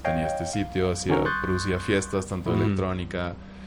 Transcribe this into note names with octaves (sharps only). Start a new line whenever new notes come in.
C#5 D#5 F5 G5
F5
D3 C#4 D#4 F#4 A#4 A#5
C6 C#6 D#6 F#6 G6 A6
E4 F#4